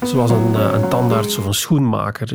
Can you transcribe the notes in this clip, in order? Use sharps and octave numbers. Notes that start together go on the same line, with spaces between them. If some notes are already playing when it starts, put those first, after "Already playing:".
B3
F#3
C#4
F#3
G#3